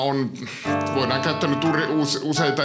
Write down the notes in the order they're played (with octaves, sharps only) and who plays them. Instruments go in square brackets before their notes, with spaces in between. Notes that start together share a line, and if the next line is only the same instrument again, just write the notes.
[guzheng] G2 D3 A#3 [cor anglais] A3
[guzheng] G#4 C5
[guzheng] A3 [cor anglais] F#5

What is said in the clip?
on voidaan käyttää nyt useita